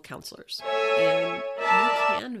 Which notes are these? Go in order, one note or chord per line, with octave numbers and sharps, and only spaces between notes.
A4 C#5 E5 G#5
A#4 D5 E5 A5